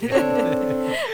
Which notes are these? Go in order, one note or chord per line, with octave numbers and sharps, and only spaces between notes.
C4 D4 A4 C#5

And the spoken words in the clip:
对对对。